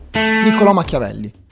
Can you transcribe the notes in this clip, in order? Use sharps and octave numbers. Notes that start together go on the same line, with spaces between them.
A3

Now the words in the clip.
Niccolò Machiavelli.